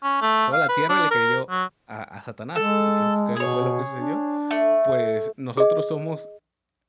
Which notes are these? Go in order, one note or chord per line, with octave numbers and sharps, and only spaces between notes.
C#4
A3
F5
B4
D4
A#4
F#3
G#3 A4
B2 G#4 C#5
D4
A3
G#4 D#5